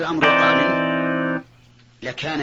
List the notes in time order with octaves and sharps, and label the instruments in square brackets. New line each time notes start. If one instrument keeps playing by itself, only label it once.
[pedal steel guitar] E3 C4 D#4 C5 D5